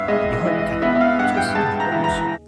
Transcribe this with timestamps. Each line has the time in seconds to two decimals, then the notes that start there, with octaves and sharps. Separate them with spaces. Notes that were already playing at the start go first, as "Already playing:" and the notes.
Already playing: G2 B3 E5 F5
0.08 G#3 D#5
0.33 D#5
0.45 E3
0.58 D#5
0.82 B3 E5
1.01 F5
1.18 G2 F#5
1.37 G5
1.55 G#3 A5
1.80 A#5
1.92 E3
2.04 A#5